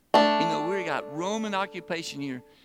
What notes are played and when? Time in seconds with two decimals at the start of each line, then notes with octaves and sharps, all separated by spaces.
0.14 A3 D4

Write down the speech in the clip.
You know, we got Roman occupation here,